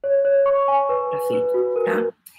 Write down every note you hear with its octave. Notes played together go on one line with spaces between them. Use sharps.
C#5
C#5
C#6
G#5
B4
B4
B4
F#4
A#4